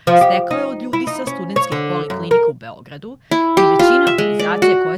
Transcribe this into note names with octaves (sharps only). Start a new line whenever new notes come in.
F3
G4
D#4
E4
D#4
C#4
C#5
D3
F#2
A#4
E4
G4
F4
E5
G#3
D5
F#4